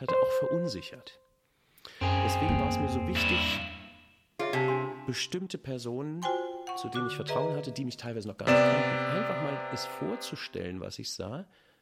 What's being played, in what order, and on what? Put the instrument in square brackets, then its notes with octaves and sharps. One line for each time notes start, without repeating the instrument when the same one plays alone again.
[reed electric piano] C5
[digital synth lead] F#2 [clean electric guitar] C4 G#4
[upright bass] E2 A#3
[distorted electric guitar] G2 E4
[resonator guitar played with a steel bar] F4 [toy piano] G#4 C#5 E5
[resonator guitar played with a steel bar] C3 [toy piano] G4 G#5 A5
[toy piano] D4 G#5 C6
[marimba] F4 F#4 C5 G5 G#5 C6
F#5 C#6
D3 F#4 D6
G#4 B4 D#5 E5 A#5
[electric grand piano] C3 B3 D5 E7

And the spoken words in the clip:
hatte, auch verunsichert. Deswegen war es mir so wichtig, bestimmte Personen, zu denen ich Vertrauen hatte, die mich teilweise noch gar nicht kannten, einfach mal es vorzustellen, was ich sah